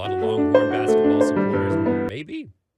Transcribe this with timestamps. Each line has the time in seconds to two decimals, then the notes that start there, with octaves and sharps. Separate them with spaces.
0.05 F#4
0.21 A3
0.37 D4
0.54 C5
0.71 F#4
0.88 A3
1.04 D4
1.21 C5
1.36 G3
1.53 G2
1.70 E3
1.86 B3